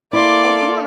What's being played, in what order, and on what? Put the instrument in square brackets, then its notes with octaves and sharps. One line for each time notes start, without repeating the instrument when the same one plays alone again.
[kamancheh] A#3 A4 [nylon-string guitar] E4 [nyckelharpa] D5 [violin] C6 D6